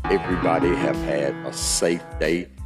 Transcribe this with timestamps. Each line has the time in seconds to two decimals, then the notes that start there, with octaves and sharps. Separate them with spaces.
0.04 E2
0.24 E1
0.42 C#3
0.62 C#3
0.80 E3